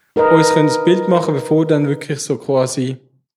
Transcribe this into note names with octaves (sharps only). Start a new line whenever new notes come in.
D#4 A#4 B4 D#5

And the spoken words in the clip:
uns können ein Bild machen bevor dann wirklich so quasi